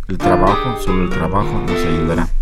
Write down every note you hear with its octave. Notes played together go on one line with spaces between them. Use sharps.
D3 F3 F4
G4 G#4 D#5 G5
F#3 G#4
A#4
D#3 A3 F4
B3 F4 A4 E5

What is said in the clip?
El trabajo, solo el trabajo nos ayudará.